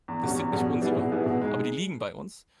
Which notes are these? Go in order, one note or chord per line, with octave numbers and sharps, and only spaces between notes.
E2
B2 G3 C#4
E2
B2 G3 C#4
B2
G3 B3 E4 G#4
B2
G3 B3 E4 G#4
B2
G#3 D#4 G#4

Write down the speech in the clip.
Das sind nicht unsere, aber die liegen bei uns.